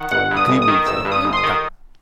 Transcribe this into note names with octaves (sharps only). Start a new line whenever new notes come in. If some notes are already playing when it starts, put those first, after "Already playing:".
Already playing: D#3 F#5
G1 F#5
G2
D#6
G1
D#6
D#3
G1 E6
G2
D#6
G1
C6
D#6
D#3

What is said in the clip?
eu queria muito. Eu, é, tá.